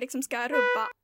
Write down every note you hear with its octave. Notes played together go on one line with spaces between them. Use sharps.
B4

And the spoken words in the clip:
liksom ska rubba